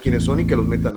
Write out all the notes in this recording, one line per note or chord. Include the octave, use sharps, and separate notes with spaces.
A1 E2